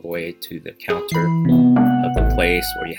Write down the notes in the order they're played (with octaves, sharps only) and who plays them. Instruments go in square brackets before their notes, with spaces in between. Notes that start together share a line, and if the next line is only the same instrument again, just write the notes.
[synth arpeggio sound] G#4
[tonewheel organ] E3 [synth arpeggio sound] B5 C7
[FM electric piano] C3 B3
[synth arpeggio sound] G#3 A#3 D4 [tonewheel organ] F#5
[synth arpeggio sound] A1 A2 A3